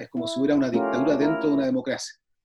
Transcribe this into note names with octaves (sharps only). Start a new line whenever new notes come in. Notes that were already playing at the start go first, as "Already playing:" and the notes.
E4
A3 C#4 F4 G4 A#4
E4 A#4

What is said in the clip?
es como si hubiera una dictadura dentro de una democracia.